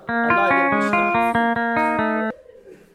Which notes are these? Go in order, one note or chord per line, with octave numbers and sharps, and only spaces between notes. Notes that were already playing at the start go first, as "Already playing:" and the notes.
A#3
F4
C#4
G#3
F4
A#3
A#3
A#3
D#4
A3